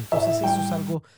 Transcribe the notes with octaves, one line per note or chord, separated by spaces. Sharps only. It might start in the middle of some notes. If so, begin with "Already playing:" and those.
A2 E5
G3 G5